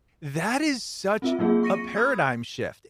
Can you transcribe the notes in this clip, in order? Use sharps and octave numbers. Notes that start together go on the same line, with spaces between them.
C4 F4 E5
F#3 A#3 F4 G#4
C#6 A#6 C#7 D#7
B5 D#6 E6 G#6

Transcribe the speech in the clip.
That is such a paradigm shift.